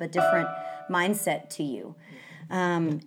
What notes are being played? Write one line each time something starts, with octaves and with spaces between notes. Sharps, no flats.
D5 E5 F#5 D6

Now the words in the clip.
a different mindset to you um,